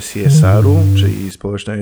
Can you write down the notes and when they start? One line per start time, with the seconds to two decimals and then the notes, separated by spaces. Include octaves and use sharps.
0.25 C#3
0.34 D#3
0.43 G2
0.52 A2
0.62 G2